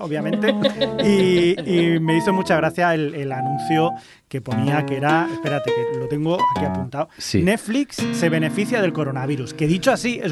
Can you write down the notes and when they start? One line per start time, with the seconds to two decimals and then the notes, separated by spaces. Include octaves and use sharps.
0.17 G#3
0.74 C#2 A3
1.65 C2
2.07 D#2 E3 A3 E5 A#5
2.42 E2 E4
3.30 A#2 D#3 F5 G5
4.51 A2
4.67 C#3
5.09 E4
5.46 D#5
5.68 A#4
6.39 B5
6.56 F#2
7.98 C3 D#3 A#3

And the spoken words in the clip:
obviamente. y, y me hizo mucha gracia el, el anuncio que ponía que era, espérate, que lo tengo aquí apuntado. Sí. Netflix se beneficia del coronavirus. Que dicho así es